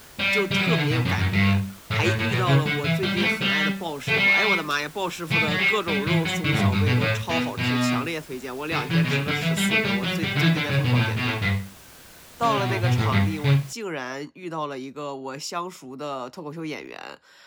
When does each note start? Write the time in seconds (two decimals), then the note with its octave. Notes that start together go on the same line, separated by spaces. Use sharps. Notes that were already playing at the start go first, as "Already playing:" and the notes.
0.19 G3
0.51 G3
0.60 F#3
0.67 E3
0.76 D3
0.91 B2
1.05 F#2
1.19 F#2
1.33 G2
1.91 A2
2.04 A2
2.19 A2
2.32 B2
2.47 C#3
2.66 D3
2.84 E3
3.04 G3
3.17 G3
3.23 A3
3.42 G3
4.08 A3
4.17 G3
5.31 A3
5.48 F#3
5.59 G3
5.88 G3
6.07 E3
6.25 F#3
6.44 D3
6.53 A2
6.59 G2
6.72 G2
6.87 B2
7.01 A2
7.29 B2
7.59 B2
8.72 D3
8.91 E3
9.05 B2
9.10 C#3
9.28 D3
9.42 E3
9.57 G3
9.71 A3
9.85 G3
10.04 F#3
10.24 G3
10.36 D3
10.41 E3
10.56 D3
10.70 C#3
10.84 B2
10.95 B2
10.99 A2
11.17 B2
11.27 A2
11.42 G2
12.43 C#3
12.57 B2
12.69 A2
12.83 B2
12.98 A2
13.12 G2
13.44 C#3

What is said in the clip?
就特别有感觉。还遇到了我最近很爱的鲍师傅，哎我的妈呀，鲍师傅的各种肉松小贝都超好吃，强烈推荐。我两天吃了十四个，我最最近在疯狂减肥。到了那个场地，我竟然遇到了一个我相熟的脱口秀演员，